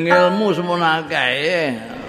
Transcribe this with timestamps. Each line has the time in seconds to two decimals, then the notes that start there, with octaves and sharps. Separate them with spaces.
0.10 D#5 A5 E6 F6 G#6 A#6